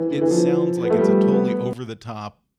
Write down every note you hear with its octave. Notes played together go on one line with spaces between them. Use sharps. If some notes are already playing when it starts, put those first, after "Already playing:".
Already playing: E3
D3
E3
F3
B3
A3
G3
B3